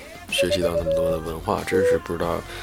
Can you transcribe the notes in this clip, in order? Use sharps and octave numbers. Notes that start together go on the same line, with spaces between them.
C#5
D5
D5
D5
C#5
A#4
B4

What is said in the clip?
学习到那么多的文化知识，不知道